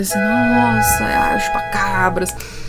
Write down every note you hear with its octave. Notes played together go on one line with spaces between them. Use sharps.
B4 E5 G#5